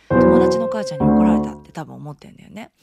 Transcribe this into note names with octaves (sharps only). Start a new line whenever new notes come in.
E2 B2 F#3 B3 C5
D2 D3 A3 C4